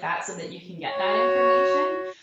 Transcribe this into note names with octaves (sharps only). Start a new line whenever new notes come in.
F#4 C#5